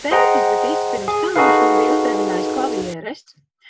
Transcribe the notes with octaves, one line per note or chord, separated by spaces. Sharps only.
G#4 C5 D#5 F#5 G5 A#5
G#4
D#4 F#4 G#4 A4 B4 F5